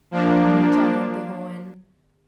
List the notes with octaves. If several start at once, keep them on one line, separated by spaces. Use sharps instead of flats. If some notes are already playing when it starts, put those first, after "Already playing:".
F3 A#3 D4